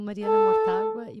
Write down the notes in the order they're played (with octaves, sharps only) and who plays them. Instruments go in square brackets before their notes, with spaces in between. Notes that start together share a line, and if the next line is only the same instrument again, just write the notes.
[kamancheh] A4